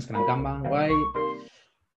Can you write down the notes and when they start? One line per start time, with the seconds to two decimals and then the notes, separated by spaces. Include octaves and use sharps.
0.15 A#2 F#3 A#3 B5
0.39 C2
0.64 C3 D#3 G3 A#3
0.89 C2 C#6
1.14 C3 D#3 G3 A#3 C6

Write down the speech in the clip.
Scrum Kanban, guay.